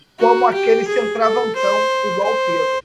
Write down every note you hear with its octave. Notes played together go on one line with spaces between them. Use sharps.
F#4
G4
G#4
A4
C5
C5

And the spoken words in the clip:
como aquele centravantão igual o Pedro.